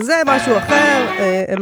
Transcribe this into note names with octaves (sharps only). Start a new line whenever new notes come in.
A2
G2
F#4